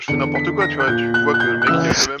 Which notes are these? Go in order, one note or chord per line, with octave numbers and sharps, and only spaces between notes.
E2 D3 C#7
B6
A#6
F#6
A#2 G6
F#6
F#6
G6
F#6
C#3 E3 E6